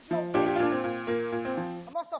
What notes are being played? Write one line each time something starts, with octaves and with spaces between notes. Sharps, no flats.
F3
A#2 D4 G4
G4
F4
A#2 D4
C4
A#2
A#2 A#3
A#2
C4
F3